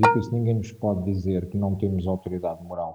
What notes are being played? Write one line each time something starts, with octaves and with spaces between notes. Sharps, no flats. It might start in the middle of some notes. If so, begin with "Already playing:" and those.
A#4 A#5